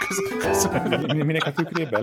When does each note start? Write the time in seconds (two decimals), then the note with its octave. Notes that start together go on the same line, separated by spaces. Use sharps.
0.15 G4
0.31 B3 A4
0.44 E2 G2 F#4 G4 A4 B4 G#5
0.71 F3 F#5
0.86 F4 F#4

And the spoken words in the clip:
Minek a tükrében?